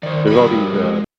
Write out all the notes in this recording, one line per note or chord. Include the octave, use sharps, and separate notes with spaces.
D#3 C5 D5
G2 F#4 G4 A#4 B5
G#3